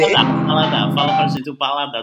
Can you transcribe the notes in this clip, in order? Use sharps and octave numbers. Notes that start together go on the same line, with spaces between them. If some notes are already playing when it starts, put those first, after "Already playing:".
C#3 E3 G#3 C4 A#5
A5
F#5
G5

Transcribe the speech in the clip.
Paladar, o paladar. Fala pra gente o paladar.